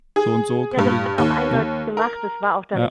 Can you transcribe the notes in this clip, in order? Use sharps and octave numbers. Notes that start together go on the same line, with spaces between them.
G#4
G2
D#2
A#4